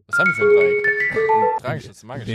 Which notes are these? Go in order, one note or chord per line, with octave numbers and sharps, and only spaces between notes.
F6
C#7
G#4
C#7
A6
B6
A4
A5
B4